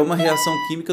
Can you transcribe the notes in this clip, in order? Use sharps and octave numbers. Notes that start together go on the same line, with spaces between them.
E5
G#5
B5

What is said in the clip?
uma reação química